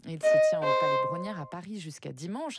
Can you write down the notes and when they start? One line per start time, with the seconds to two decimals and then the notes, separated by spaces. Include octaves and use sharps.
0.24 D#5
0.64 C5